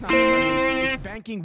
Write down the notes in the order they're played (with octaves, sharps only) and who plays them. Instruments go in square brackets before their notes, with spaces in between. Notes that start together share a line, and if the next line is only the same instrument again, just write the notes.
[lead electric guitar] C4 [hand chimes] E4 C5